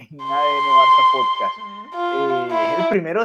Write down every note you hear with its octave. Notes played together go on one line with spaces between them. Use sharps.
C6
F4
E4